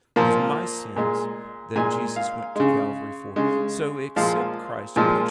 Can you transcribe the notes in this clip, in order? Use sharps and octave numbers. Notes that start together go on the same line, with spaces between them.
A#2 F3 A#3
A#2 G#3
A#2 G#3 G#5
F5
C#3 G#3
C#3 G#3
A#2 F3 G#3 F5
A#2 F3 G#3